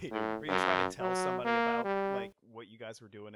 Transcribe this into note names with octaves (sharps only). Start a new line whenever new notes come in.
A2
F#2
F#3
A#3
G3